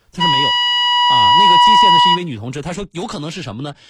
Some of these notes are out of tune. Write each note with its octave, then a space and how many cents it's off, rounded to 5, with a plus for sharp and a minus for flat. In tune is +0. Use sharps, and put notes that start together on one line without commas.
B5 -25